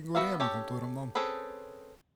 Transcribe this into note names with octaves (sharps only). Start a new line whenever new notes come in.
B3 F#4 E5 F5
C#4 G4 A4 C#5
C4 C#4 G#4 A4 B4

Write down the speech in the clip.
går det hjemmekontor om dagen?